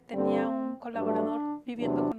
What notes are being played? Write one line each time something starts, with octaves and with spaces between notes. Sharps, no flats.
G2 D3 G3 C4
G2 F#3 A3 D4
E2 C3 F#3 D4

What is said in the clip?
tenía un colaborador viviendo con